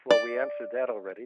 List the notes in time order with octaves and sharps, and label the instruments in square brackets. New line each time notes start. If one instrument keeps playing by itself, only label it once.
[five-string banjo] D5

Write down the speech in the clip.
Well, we answered that already.